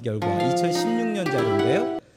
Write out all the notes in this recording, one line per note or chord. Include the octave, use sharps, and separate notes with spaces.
F3
F5
D#4
G4
E4
F#5